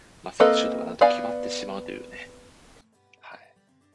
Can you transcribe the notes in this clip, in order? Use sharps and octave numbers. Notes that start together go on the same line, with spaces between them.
A#3 C4 A4 B4 D#5
B3 D5 F5 G#5